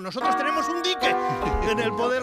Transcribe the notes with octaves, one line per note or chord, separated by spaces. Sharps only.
A#3 D#4 F#4
B3 F4 G4
G#3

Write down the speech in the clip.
nosotros tenemos un dique en el Poder